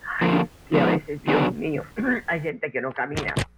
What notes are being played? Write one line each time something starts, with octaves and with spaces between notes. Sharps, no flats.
D3 F3 A#3 F4
F3 G#3 B3 D#4
D#3 F#3 B3 D4 G#4